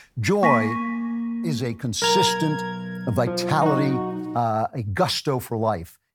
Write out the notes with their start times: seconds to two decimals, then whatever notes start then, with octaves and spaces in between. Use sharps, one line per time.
0.43 A#3 G#5 C#6 A#6 B6
2.02 B1 A#4 A#5 G#6
3.27 F3
3.62 D#4 F#4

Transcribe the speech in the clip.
Joy is a consistent vitality, a gusto for life